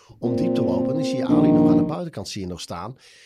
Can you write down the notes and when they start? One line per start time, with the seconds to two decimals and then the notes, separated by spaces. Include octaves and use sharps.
0.24 A#2 C4
1.28 A#1 D#3